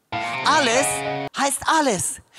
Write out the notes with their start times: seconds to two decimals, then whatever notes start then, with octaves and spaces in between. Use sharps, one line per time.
0.12 A2 F5 A5
0.23 A#2
0.33 C3
0.44 F#2
0.54 A#2
0.64 C3
0.69 D#3
0.74 C#3 D#5 F#5
1.05 D#5 F#5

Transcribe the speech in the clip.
Alles heißt alles.